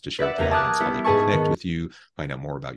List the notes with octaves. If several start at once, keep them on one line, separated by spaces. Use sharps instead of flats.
B4 D5 E5 F#5
E2 A#3 G4 A#5 G#6 D#7
A5 D6 D#6 F6 F#6 G#6
G3 B3 E4 G4
G#2 G#4 B4 G#5 A5 C#6
D#3 B3